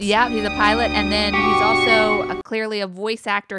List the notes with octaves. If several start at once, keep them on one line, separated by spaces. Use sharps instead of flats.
D2 D4 G4 D#6
G2 B2 F#4 G4 C#6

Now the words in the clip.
Yeah, he's a pilot, and then he's also a, clearly a voice actor.